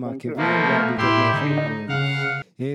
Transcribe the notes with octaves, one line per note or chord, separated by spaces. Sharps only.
B2 F3 A3 A#3
A2 E4 G4 C6
D3 D#4
C#3 F5 F#5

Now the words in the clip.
כן, העקבים כן. והבעיטות מרחוק כן. וזה. אה,